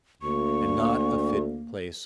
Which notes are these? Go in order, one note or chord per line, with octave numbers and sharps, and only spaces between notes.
D2 A#3 C#6